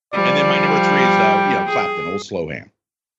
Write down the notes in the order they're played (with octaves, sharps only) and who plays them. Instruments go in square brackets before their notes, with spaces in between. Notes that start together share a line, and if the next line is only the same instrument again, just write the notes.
[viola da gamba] F3 G3 [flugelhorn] D5
[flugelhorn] G5
[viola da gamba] G#4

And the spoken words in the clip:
And then my number three is uh, you know Clapton, old slow hand.